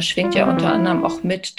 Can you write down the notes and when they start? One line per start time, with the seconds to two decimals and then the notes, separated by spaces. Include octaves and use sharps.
0.24 F4
0.35 G3
0.46 C4
0.57 E3
0.68 E4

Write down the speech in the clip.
schwingt ja unter anderem auch mit,